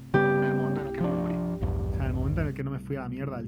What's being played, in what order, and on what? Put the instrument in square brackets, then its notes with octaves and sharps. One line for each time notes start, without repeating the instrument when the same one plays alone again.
[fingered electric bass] C#3 G3 B3 [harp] G4
[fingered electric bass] F3 D4
A#1 E2 G2